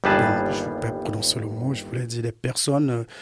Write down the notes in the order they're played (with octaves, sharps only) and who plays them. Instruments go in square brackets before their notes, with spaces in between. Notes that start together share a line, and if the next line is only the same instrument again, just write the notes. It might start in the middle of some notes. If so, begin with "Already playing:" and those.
[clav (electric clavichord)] G1 D#2 G3 G#4 B4 A5